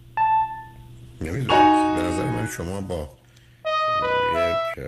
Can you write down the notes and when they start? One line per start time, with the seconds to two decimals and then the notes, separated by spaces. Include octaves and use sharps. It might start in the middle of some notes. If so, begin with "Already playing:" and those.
0.17 A5
1.49 D#4 F#4 G#5 C#6 F7
3.65 D#5
4.02 B4
4.34 E5